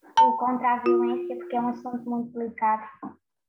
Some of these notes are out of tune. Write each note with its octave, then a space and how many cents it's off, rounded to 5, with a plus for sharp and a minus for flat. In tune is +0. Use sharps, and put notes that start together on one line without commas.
A5 +40
F4 +20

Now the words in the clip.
o contra a violência, porque é um assunto muito delicado.